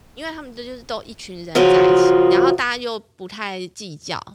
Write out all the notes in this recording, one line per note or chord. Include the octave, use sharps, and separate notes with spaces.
C#3 F3 A#3 F4 F#4 G#4